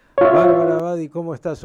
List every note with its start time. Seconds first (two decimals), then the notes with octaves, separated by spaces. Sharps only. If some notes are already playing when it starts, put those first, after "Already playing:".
0.18 C#5
0.21 F4
0.25 E5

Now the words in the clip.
Bárbara Abadi, ¿cómo estás?